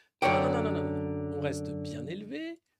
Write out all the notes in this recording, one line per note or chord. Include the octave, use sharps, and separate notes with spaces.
F#2 D3 G3 C#5 D5 G5